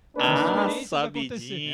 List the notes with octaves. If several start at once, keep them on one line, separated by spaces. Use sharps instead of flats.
A#3 D4 D#4 B4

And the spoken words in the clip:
Ah, sabidinho.